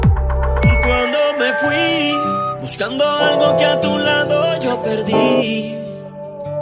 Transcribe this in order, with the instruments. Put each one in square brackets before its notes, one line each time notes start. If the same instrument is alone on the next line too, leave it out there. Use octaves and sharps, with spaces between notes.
[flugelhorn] D5
[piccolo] C#7
G6
D#6
[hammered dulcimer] E3 F3 F#4 A4
C3 D#3 G#4 A4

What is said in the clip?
Cuando me fui, buscando algo que a tu lado yo perdí.